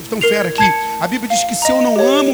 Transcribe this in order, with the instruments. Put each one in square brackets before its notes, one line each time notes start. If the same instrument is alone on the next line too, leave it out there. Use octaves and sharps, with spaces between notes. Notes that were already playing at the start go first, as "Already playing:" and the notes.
[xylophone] A#4 C7 F7
G#6
A5 G#6 C#7
F5
D#5 A#5
G4 C#5